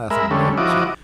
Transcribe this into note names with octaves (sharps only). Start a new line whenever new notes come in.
G#3 A#4 E5 B5
D3 G3 G#3 C#4 A4
F3 E4 F#4 D#5 D6